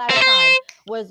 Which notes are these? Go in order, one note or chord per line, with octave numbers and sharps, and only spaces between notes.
C4
E5
C5